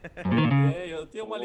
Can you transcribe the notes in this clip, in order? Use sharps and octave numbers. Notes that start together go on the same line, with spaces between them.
F#2
A#2
D#3
A#2
C#3